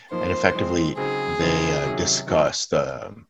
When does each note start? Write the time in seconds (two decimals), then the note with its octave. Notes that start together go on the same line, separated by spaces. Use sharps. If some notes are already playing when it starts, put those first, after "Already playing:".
0.11 F3 A#3 D#4 C5
0.54 F3 G#3 C4
0.97 C#3 F#3 C4 D#4 G#4
1.40 C#3 F3 C4 D#4
1.84 C3 D#3 F#3 C#4
2.27 D#3 F#3 C4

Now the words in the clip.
and effectively they uh, discuss the